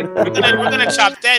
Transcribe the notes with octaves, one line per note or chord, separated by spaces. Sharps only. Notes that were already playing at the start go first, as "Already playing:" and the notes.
Already playing: F#3
A2
A3 G6
C#4